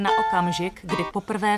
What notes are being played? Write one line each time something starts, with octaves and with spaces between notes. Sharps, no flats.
A4 F5 A5
D#4 G4 B5 C#6